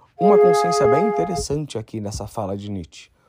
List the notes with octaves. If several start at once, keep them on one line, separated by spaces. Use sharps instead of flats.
G#4 F5